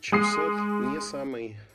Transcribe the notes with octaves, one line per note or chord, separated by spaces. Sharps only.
G#3 D#6 C7